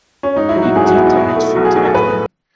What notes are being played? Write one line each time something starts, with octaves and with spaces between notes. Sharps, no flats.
C#4
G#2 D#4
E4
F#3
F#4
G#1 G#4
F#4
B3 E4
D#4
B2 E4
A3
B1 F#4
G#4
B1
A4
A2 B4